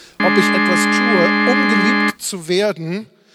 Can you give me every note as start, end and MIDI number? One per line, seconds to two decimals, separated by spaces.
0.20 2.10 56
0.20 2.10 62
0.20 2.10 84